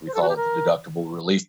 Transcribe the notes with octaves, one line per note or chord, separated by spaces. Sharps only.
C5
A4
F#4
G4
A#4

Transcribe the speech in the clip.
we call it the deductible relief